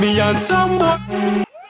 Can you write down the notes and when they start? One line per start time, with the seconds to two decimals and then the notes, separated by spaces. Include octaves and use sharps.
0.13 G2 C#3
0.52 B1 G3
1.06 G#3 F#4 G4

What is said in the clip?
Me and some boy,